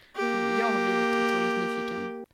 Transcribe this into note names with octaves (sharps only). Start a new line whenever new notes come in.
A#3 G4